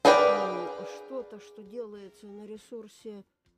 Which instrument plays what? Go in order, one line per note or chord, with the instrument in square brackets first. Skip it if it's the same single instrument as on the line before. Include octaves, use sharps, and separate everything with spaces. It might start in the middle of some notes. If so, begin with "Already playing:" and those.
[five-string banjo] G#4 A#4 B4 D5 G5